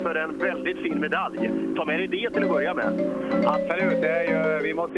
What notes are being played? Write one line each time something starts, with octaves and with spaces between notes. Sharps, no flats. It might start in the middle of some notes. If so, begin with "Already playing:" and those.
Already playing: G3 C4 C#5
G3 C4 C5
F#3 A3 C4
F#3 A3 C4 C#5
F#3 B3 D4
F#3 B3 D4 D5
C#5
D5
F#3 A3 D4 C#5
D5
F#3 A3 D4 C#5
D5
C#5
F3 A3 C#4 C#5
C5
B4
C5
F3 A3 C#4 C#5
A#4
G#4